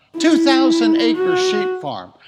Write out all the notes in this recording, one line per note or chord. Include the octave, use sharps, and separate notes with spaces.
E4
F#4